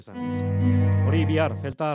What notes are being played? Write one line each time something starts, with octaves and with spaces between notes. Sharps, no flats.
G2 D#3 B3
B3
F3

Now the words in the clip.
izango zuen. Hori bihar, Celta